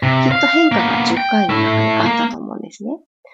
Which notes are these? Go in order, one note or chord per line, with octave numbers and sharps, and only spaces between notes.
C3
F5
A#3 B3
G5
A3 E4
A#3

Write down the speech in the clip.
きっと変化が10回の中にあったと思うんですね。